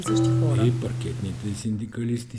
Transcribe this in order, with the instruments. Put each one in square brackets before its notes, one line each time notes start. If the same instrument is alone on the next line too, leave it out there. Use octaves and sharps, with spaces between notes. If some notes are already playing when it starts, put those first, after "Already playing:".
[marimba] B2 E4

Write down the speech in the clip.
и същи хора. Е, паркетните синдикалисти